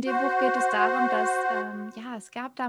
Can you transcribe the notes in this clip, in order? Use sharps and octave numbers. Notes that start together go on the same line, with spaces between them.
F#4 C5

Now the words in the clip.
dem Buch geht es darum, dass, ähm, ja, es gab da